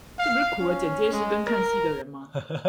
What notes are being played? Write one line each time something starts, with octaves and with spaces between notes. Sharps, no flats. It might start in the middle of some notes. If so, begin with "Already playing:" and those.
F5
C#4
G#3
A#4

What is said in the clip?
这不是苦了剪接师跟看戏的人吗？